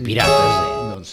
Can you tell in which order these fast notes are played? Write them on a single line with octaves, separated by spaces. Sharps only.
E5 C#5 G#4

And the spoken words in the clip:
pirates, eh? Doncs